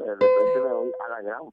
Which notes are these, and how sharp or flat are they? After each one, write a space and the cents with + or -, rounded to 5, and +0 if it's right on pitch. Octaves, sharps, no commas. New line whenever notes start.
C5 -45